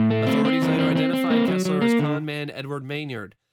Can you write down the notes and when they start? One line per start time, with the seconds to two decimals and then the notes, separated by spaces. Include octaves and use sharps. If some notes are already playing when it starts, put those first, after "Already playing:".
Already playing: A2
0.10 A3
0.27 C4
0.45 C4
0.62 E3
0.79 C4
0.95 C4
1.13 C4
1.30 A#3
1.48 F#3
1.65 F#3
1.81 A#3
1.99 D3